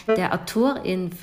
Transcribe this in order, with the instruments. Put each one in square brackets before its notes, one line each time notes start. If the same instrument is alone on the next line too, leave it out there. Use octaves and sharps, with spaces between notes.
[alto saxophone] A3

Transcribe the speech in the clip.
der Autorin